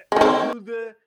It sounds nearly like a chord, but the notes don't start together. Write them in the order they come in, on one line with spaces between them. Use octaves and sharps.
G#3 D#3 C4